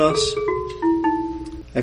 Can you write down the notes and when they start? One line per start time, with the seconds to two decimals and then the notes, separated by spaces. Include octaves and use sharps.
0.10 G#4
0.14 A4
0.37 G#4
0.48 F#4
0.82 E4
1.04 D#4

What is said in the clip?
us. I